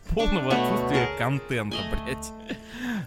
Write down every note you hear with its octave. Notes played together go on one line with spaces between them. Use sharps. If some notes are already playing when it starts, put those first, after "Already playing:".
D4 C#6 D6
B2 A3 B3 C#5
G#4 A#4 A5
A3 D#5 G#5